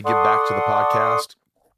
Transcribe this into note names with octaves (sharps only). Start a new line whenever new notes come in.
A4 D5 F#5 C6 C#6 D#6